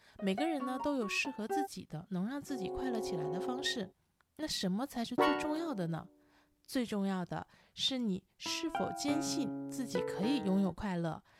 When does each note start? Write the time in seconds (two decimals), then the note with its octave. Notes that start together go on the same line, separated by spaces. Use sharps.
0.19 D#5
0.38 F#5
0.60 C#4
0.80 A#5
1.01 F#4
1.25 A5
1.49 G4
2.49 C#3 C4 F#4
5.18 D4 F#4 A#4 A5 B5 C#6
8.46 E4
8.75 F5 G5
9.08 C#3
9.95 A4 B4
10.23 D#3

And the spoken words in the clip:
每个人呢都有适合自己的、能让自己快乐起来的方式。那什么才是最重要的呢？最重要的是你是否坚信自己可以拥有快乐，